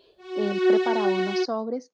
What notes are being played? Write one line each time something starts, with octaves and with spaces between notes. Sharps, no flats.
F#4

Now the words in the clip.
él preparaba unos sobres